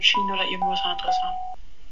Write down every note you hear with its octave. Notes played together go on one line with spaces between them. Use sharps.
B5
G5
F#5